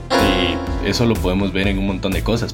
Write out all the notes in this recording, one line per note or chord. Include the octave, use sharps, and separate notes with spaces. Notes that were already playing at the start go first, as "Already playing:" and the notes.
C4 C#4 E4 F4 A#4 B4